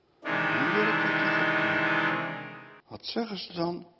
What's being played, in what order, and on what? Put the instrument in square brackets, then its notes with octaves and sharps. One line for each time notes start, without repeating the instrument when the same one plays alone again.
[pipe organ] C3 D#3 E3 G#3 D4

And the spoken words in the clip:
nu wil ik dat je gaat knielen. Wat zeggen ze dan?